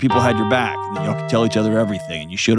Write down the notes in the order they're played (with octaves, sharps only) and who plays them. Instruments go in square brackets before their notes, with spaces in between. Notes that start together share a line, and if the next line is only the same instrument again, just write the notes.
[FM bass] G2 [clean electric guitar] G4 [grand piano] A#5 D6
[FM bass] D#3 [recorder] E5